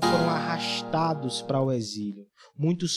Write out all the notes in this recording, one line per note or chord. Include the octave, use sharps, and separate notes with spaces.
A#2 G3 F4 G#4 A#4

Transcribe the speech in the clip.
foram arrastados para o exílio. Muitos